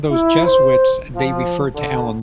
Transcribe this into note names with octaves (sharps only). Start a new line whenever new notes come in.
E4
C5
F3
D3